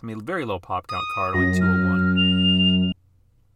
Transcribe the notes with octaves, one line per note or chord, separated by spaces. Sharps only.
D#6
F#2 A#6
F6
F7